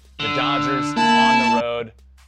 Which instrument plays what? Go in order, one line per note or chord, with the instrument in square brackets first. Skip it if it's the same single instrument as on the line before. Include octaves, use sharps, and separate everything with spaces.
[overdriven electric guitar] D3
[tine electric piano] A#3 [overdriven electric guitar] E4 [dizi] A5